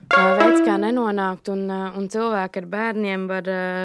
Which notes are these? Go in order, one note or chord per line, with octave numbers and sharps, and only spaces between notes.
C#5 F5
E4